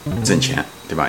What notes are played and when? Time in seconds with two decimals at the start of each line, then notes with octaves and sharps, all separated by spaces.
0.06 D3
0.11 F#2
0.17 A#2
0.22 A2
0.27 C3